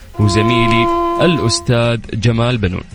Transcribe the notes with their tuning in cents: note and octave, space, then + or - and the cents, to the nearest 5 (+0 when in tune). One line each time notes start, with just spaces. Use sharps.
F4 -35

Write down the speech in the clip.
وزميلي الأستاذ جمال بنون.